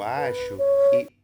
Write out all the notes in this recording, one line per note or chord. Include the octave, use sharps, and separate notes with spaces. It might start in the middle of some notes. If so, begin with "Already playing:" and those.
B4
C#5